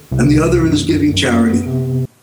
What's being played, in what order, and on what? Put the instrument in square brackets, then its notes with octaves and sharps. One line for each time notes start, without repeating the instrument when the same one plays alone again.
[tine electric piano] C2
C2
F#2
F#2
F#2
B3
C3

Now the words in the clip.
and the other is giving charity.